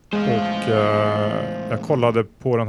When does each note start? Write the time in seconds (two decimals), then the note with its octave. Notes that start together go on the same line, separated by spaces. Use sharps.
0.13 E2 A2 G#3 C5 F5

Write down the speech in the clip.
och eh, jag kollade på den